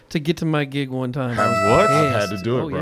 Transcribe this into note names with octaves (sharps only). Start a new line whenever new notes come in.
E5